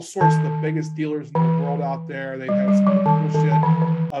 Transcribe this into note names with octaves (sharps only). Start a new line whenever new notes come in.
D#3
E3
G3
G3
F#3
D#3
D#3
D#3
E3
E3